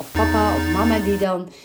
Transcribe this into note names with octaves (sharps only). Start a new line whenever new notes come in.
E2 D#4 A6